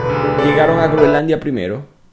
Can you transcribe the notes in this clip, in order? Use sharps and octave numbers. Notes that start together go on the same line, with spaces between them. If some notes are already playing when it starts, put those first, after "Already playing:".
Already playing: E1 D3 B4
D2
D3
D2 A4 D5
D3
E1
E1
B4 E5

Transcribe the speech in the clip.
llegaron a Groenlandia primero,